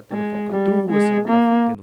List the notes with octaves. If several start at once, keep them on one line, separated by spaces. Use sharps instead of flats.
G#3
G3
G#3
A#3